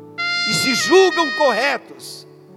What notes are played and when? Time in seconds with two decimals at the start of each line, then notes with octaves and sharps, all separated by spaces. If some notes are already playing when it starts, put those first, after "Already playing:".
0.19 F5
0.81 D#5
1.10 D#5